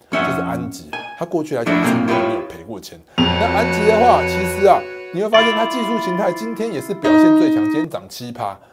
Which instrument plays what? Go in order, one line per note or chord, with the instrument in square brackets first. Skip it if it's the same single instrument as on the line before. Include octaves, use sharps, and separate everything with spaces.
[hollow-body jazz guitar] F2 C#4 E5 F#5
G#5
F3 A3 D4 E4 F#4
B1 A#2 A#3 C4 F5
E4 F4 G4 G#4 B4 C#5
[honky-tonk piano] F2 F7 [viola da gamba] F#4 B4 C#5
[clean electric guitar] E4 F4 D5
[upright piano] D#4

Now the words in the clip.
就是安吉，它过去来讲从来没有赔过钱。那安吉的话，其实啊你会发现它技术形态今天也是表现最强，今天涨七趴。